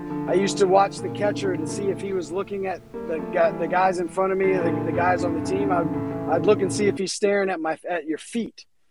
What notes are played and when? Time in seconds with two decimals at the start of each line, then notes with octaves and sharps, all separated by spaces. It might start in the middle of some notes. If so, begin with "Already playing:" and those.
Already playing: D3 F3
0.10 D3 F3
0.27 E3 G3
0.44 D3 F3
0.98 A#2
1.09 C#3
1.21 D3
1.32 E3
1.44 D3 F3
1.61 A#3
1.69 F3 A3
2.94 G3 A#3
3.18 F3 A3
3.44 E3 G3
4.44 D3 F3
4.54 E3
4.60 A#2 D3
4.93 F2 A2
5.19 G2
5.43 C#3 E3
5.60 D3 F3
5.77 C#3 E3
5.93 A2 C#3
6.11 C#3 E3
6.27 A#2 D3
6.44 C#3
6.54 A#2
6.63 A2 C#3